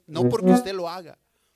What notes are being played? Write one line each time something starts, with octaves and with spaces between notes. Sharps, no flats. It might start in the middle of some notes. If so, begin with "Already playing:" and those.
B2
F#3 B3